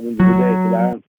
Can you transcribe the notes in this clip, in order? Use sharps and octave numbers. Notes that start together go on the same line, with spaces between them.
F#3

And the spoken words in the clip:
منذ بداية العام